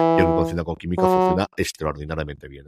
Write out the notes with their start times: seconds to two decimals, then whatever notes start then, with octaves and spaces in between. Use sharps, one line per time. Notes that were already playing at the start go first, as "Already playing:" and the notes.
Already playing: E3
0.98 F#3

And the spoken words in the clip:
yo creo que Cocina con Química funciona extraordinariamente bien.